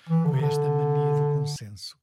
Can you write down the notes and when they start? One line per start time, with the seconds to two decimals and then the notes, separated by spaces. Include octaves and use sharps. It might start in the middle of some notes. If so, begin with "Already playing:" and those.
0.09 E3
0.25 D3
0.33 C3
0.41 D3